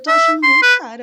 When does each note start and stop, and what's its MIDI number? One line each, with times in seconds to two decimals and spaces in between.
0.08 0.32 76
0.43 0.62 84
0.62 0.75 71